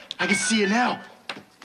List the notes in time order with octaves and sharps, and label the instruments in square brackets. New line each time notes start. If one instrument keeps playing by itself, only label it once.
[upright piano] G6
C#7
F#6
F#7
A6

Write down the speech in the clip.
I can see it now.